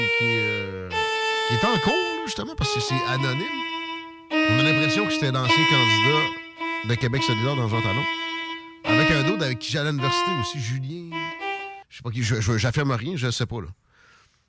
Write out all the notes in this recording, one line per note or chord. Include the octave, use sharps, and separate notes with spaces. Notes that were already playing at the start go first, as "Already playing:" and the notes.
Already playing: A#4
A4
G#4
F4
E4
D#4
E4
E4
E4
E4
D#4
F4
E4
G4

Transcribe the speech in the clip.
euh, qui est en cours, là, justement, parce que c'est anonyme. On a l'impression que c'était l'ancien candidat de Québec solidaire dans Jean Talon. Avec un d'autre avec qui j'allais à l'université aussi, Julien. Je sais pas qui, je- je- j'affirme rien, je sais pas, là.